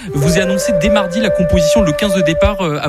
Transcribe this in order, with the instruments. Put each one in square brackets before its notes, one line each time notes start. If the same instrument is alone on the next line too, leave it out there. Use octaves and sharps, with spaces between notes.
[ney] G4
D#5
B4
C5
D5
D5
C5
C5
D5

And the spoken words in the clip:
vous ait annoncé dès mardi la composition, le 15 de départ à